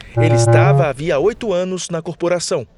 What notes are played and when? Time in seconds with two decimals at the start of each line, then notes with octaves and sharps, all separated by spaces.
0.16 A#2
0.28 A#2
0.46 A#2
0.64 C#3